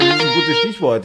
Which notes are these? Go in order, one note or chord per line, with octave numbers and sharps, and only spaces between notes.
F4
F5
A#4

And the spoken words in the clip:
das ist ein gutes Stichwort.